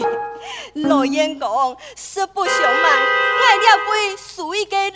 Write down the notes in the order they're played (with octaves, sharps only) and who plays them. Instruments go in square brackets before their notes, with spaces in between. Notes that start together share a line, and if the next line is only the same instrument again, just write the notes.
[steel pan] A#4 G#5
C#4
[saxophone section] G4 G#4 B4 C5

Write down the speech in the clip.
老燕讲实不相瞒，我这位属于个